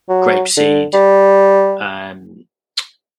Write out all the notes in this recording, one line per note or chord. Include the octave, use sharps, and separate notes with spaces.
F#3
D3
G3